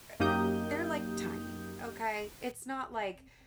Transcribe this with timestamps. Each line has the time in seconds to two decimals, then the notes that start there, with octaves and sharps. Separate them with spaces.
0.20 F#2 A#3 D#4 G4 D#6 G6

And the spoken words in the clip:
they're like tiny, okay? It's not like